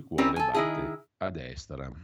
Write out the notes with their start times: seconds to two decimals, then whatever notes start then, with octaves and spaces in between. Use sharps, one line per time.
0.18 C4 C#4 E4 G4 A#4 D5
0.36 A4 G#5
0.54 D#3 E4 G#4